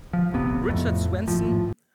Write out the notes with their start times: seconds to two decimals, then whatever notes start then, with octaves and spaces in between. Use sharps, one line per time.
0.13 F3
0.33 D#1 A1 C3 B3
0.68 F2 A2
1.28 G#1 A2 F3